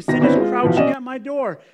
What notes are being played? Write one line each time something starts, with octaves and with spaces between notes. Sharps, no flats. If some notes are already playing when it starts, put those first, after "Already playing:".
G1 B2 D#3 A#6
G1 C4 D4 E4 B4 C#5
G#3 F4
B1 E3 F3 B3
B2 C#4 D5 D#5 E7